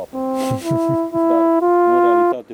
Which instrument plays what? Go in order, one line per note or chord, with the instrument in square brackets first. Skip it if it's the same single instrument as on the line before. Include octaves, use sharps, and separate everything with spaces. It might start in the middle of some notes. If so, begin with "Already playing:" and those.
[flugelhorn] C4
E4
E4
F4